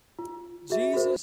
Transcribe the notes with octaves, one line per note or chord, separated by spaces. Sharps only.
F4
F#4 G#4 E5
F#4 G#4 A#4 C5